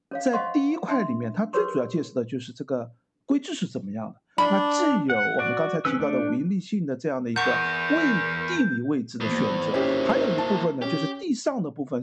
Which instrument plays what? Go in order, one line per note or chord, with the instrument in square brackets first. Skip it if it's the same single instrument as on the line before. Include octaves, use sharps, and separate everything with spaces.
[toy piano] C#4 C#5 F5
C5 D#5 F5 F#5 C6 C#6
D4 E5 C6
G4 A#4 B4 C#5 C6 C#6
[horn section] D4 [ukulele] B5
[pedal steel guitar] F#5
F#4 D5
C4 C#4 B4 E6
A3 D4
[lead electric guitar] E2 [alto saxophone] A#4 [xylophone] F#5 C#6 [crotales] G6
[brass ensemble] G#1 C5 [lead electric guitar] E2
[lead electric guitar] A#3 E4 [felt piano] C#4 G4
[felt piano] A5
[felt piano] C#4 [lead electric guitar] G4